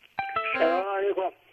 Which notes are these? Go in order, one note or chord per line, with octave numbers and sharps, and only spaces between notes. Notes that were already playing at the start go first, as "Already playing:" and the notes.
G5
A4 E5 E6
C4 A#4 C#5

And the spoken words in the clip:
سلام علیکم.